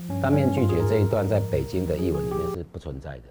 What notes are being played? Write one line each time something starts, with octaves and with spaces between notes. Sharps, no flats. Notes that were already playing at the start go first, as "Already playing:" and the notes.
Already playing: F3
G2 C#4
G2 C#4
G#2 F4
G#4
G#2 A#4
G2
F3
A#2
F3
F3 G#4
G#4
A#2
G4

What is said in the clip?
当面拒绝这一段在北京的译文里面是不存在的。